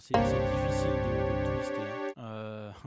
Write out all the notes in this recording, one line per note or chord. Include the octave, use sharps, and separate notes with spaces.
G1 C2 A#3 C4 D4 G4 C#5